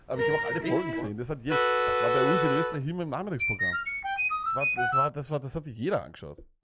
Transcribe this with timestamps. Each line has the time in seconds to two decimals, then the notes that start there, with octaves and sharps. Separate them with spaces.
0.17 A#4
0.63 E4
1.50 F#4 A4 B4
3.39 D7
3.58 A#6
3.72 F6
3.86 C#7
4.03 G5
4.17 D#7
4.30 D#6
4.45 E6
4.59 D#7
4.76 F#5
4.92 E6